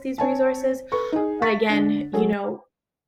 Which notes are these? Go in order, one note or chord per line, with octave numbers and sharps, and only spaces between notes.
C4 C#5 G#5 A5
A4 B4 C#6
D#4 G#4
C#6 A6 B6
D3 D4
F#3 A3 G#4 A4